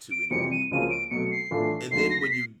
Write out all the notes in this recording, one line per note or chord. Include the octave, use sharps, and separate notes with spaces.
D7
F2 C3 E3 G3 C4 C#7
D#7
C#2 C#3 F3 A#3 C#4 D#7
D7
B2 F#3 A3 C#7
C7
A2 E3 A3 D4 F4
D#2 D#3 F#3 A3 C7
A#6
B6
C7